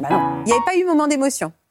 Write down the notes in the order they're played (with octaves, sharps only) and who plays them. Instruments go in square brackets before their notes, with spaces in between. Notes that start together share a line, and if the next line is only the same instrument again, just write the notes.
[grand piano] E2 C#3 E3 G#5 B5
A#5 C#6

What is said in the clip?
Bah non, Il n'y avait pas eu moment d'émotion.